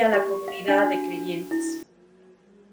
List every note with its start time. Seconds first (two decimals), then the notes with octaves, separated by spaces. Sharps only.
0.13 G4
0.48 F5
0.68 D4
0.84 F#4
1.51 E4